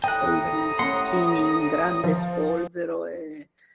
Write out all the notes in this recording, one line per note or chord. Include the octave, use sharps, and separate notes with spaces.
C2 A2 G5 A#5 D#6 F#6
A3 C#4 F#5 C6
F3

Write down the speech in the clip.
Poi i Cini in grande spolvero e